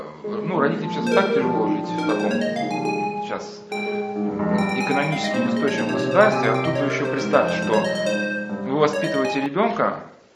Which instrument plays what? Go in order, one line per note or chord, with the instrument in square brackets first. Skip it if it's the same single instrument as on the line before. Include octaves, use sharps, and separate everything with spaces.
[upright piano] G#3
G#3
A#3
G#3
F3
A#3
[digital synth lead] C5
[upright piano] G#3 [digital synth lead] A#4
[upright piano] G3
F3
D#3
D#3
F3
[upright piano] D#3 [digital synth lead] A#4
[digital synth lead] C5
[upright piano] G#3
[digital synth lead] C5
[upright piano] A#3 [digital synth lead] C#5
[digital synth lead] D#5
[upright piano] C#3 [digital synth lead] F5
[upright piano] D#3
[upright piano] F3 [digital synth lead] G#5
[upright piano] G3
[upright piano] G#3 [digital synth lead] G#5
[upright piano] G#3 [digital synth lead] G5
[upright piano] G#3
G#2
G2
F2
G2
[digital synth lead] G5
G5
G#5
G5
G5
F5
[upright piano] G#2
[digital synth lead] D#5
[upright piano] A#2
[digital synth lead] C5
[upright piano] A#2
[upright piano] G#3 [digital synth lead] D#5
[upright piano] F3 [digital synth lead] C#5
[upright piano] D#3 [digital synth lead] C5
[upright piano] C3 [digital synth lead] C#5
[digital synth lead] C#5
C5
G5
[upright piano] C3 [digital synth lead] G#5
[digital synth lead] F5
G5
D#5
C#5
A#4
C5
[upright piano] G#2 [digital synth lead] A#4
[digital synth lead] C5
[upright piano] F2
[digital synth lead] C5
[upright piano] G#2
[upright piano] G2 [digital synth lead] C5
[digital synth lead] C#5
D#5
D#5
[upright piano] G#2 [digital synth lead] C5
[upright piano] G2
[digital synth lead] C#5
D#5
D#5
G#5